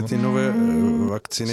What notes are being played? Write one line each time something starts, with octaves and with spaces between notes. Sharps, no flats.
G#3
A#3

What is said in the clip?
Sam... ty nové eh, vakcíny.